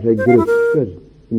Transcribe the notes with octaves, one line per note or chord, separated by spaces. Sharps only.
C5
F5
E4
A#4